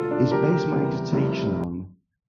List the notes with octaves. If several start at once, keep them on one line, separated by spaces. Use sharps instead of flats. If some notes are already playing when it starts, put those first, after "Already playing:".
Already playing: E1 D2 D3 F4 A4
D4
D2 C3 F3 G4 A#4
G4 A#4
E2 C3 G3
F1 F2 C3 E3 G3